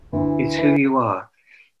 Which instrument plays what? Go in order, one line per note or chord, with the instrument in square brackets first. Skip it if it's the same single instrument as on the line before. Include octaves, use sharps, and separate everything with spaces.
[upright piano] D2 [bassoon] E3
[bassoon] E3